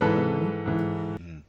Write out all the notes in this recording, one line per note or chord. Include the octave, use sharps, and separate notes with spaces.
G#2 E3 A4 B4
G#2 E3